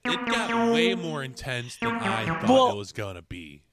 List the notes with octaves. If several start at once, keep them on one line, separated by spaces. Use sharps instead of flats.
B3
A#3
A#3
A#3
G3
E3